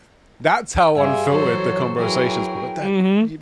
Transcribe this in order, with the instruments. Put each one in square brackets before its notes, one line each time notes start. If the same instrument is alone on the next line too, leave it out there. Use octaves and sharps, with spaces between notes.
[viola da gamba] G2 G3 [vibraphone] G#4 F5 G#5 [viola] E5 C6
[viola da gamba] E3 A4 C5 [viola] F#3 [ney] C#5 [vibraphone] C#6
[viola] E3 F#3 [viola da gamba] G#4 A#4 [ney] G5